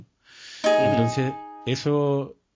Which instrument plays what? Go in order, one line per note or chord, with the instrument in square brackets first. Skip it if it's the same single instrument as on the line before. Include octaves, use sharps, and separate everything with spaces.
[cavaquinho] D#4 G#4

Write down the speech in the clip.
Uh -huh. Entonces, eso